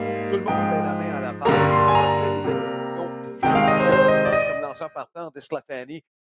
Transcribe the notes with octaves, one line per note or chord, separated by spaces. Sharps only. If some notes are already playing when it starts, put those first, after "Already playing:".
Already playing: G#2 G3 A#3
G#2 F3 G#3 G5
G2 D3 G3 A#3 A#5
C6
G#5
A#5
C3 G3 A#3
C3 D#3 G#3 G5
F5
D#5
C5
C5
D#5
D5
D#5